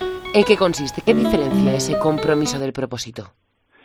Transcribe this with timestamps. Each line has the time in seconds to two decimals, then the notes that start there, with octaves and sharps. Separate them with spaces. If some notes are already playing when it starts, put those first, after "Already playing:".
0.01 F#4
0.25 C#6
0.42 B4
0.56 A5
0.77 G#5
1.08 D2
1.25 E4
1.51 C2
1.67 C3
1.93 D#5
2.18 A4
2.46 B3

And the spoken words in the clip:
en qué consiste? ¿Qué diferencia ese compromiso del propósito?